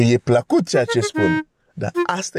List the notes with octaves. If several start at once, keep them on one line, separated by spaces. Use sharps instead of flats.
G4
A#4
G#4
D#4
F4